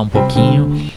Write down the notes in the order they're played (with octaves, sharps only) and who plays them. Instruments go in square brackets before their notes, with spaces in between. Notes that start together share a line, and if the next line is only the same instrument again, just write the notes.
[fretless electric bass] C3 [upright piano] G3 C4
[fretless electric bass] D3 [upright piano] G3 C4
[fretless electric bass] D2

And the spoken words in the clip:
um pouquinho.